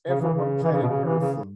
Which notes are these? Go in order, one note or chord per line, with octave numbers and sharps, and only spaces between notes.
C#3
E3
C#3
E3
C#3
B2
C#3
E3
C#3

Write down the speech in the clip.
ever on planet Earth for